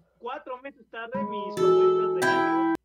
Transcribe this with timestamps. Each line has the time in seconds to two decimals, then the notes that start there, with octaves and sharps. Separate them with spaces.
1.15 G#3 B5
1.57 E3 F#4 G#4 A4
2.22 E4 G5